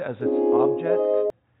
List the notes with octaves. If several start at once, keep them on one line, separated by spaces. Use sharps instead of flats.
C4 C#4 D#4 F4 G#4
G#4 C5 D#5